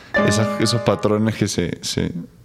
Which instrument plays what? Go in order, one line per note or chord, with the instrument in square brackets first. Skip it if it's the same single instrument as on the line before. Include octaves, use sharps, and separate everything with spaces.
[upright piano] G#3 D5 A6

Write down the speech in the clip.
esas- esos patrones que se, se,